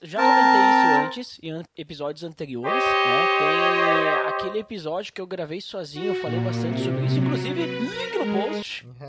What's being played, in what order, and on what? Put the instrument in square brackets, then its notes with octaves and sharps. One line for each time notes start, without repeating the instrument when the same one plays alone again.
[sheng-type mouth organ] C4 A#4 A5
[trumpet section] G4 C5 C#5 D#5
[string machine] F#4
A#2
C3
F#3
B4
A#4
G#3